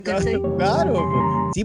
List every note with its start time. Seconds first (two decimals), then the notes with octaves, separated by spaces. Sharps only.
0.11 F2 G4
0.44 C#3 E3 G3 A#3 C#5
0.77 F2 G#5
0.98 C6
1.09 C#3 E3 G3 A#3 C6
1.20 A#5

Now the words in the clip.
¿cachai? Claro, po. sí,